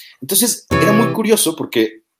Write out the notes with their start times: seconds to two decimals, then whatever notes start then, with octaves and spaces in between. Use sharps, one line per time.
0.71 C3 E3 C#5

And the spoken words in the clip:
Entonces, era muy curioso porque